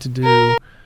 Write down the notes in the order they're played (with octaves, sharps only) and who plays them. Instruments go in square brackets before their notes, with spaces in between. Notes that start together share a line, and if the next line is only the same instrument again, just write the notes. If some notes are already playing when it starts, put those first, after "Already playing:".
[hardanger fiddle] A#4